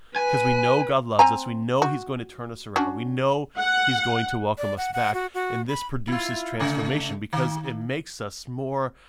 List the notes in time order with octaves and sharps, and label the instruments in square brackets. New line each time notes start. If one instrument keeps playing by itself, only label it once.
[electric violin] B4 [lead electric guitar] G#5
[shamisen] C4 G#5 A#5
F#4
C#4 D4 F#4
[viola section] F#5
[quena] D5
F#5
F#5
F#4
F#4
B5
[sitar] E4 F4
C#3 A3
D#3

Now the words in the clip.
Because we know God loves us. We know He's going to turn us around. We know He's going to welcome us back. And this produces transformation because it makes us more